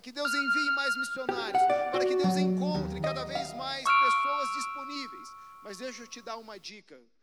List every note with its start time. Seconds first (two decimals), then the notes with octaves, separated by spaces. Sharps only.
0.25 F6
1.29 G4
1.55 F#5
1.70 D5
1.94 F#4
2.24 F#3
2.75 D#2
3.04 D#5
3.35 F5
3.86 C#6 E6 F6 D7